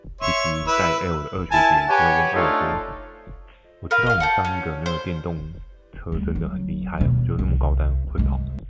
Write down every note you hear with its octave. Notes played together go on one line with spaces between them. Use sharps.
C#5 E5 C6
E4 B4 E6
E4 A#4 G#5 A5
G4 B4 C#5 F#5 G#5
A3 D4 D#4 F4 A4 C#5
A#4 B4 F5
D#5 F5
F#5 A5 G6
C#4
C5
D2 G3
F#3
D#2 B2
C2
C2 G#3